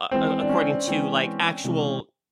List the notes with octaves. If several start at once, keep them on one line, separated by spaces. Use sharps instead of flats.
E3 G#3 B3 C4
D4
C#4
E3 G#3 B3 C4
C3 E3 G#3